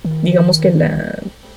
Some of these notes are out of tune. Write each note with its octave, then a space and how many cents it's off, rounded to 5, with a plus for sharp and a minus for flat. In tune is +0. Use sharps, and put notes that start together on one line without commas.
D#3 +25